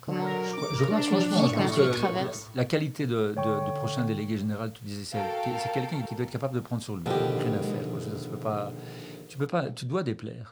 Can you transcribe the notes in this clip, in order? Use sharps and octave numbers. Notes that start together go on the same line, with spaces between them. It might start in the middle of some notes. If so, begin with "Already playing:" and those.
D3
A#4
D6
A#4
D4
C#6
A2
C#6
A2
D3 C#5 G5 C#6
F#4 A4 A#4 F5 G5
A#1 B2 D3 D#3 G4